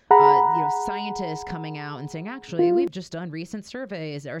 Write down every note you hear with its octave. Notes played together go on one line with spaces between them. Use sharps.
G#4 F#5 A#5 B5
F4